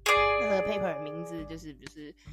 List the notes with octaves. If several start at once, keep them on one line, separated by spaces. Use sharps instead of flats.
G#4 D5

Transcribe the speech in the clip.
那这个 paper 的名字就是就是